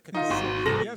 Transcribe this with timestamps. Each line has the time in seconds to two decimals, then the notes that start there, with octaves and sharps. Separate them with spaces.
0.15 D#4 F4
0.31 G#1 F#4 C6
0.66 C2 A4 A#6